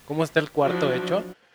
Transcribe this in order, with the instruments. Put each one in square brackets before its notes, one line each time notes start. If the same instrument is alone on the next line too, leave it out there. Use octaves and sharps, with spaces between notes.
[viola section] F3 F#3 D4 E4 F#4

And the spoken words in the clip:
cómo está el cuarto hecho.